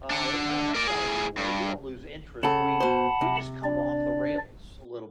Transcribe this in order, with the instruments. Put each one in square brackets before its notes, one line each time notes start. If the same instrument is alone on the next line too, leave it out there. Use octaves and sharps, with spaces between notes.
[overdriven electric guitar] D4 F#5
A#4 D5
A2 G#4
G2
[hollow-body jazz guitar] C#3 A4 [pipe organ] F#5 A5 B5
[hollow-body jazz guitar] B2 C5
C3
[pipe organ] D4 D5